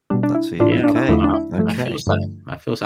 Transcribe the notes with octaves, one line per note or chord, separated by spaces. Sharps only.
B2 G3 D4
D4
E4
A2 E3 A3 D4 F4
E4
D4
E4
E2 D3 F3 A3 E4
D4
E4
G2 F3 A3
G2 D3 F3 A3